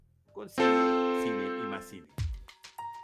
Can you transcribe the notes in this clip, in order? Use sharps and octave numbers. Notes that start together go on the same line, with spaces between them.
C4 F4 A4 C5